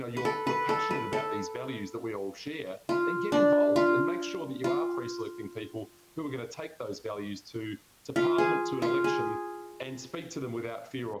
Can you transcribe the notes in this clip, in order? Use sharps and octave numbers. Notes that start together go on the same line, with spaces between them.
B4
A4
B4
A4
B4
A4
F4
D4
F4
F4
F4
G#4
F4
G#4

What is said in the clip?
know you're you're passionate about these values that we all share, then get involved and make sure that you are pre-selecting people who are going to take those values to to Parliament, to an election, and speak to them without fear or